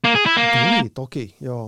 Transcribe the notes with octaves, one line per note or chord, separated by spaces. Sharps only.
A#3
G#4
E4
A#3